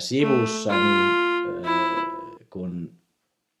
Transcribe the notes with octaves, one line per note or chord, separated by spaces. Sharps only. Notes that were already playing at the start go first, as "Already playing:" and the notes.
A3
F4
E4